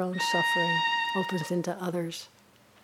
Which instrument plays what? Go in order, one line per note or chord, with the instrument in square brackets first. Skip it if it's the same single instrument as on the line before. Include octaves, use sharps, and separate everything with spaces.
[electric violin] A#5 A#6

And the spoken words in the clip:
own suffering, opens into others.